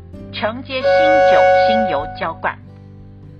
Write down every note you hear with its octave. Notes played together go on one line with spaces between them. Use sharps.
C#5 F#5